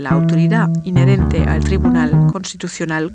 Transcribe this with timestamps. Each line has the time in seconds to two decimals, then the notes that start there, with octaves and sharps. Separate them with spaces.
0.11 E3
0.96 C3
1.19 D2
1.38 D2
1.85 B3
2.13 D#3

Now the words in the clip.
la autoridad inherente al Tribunal Constitucional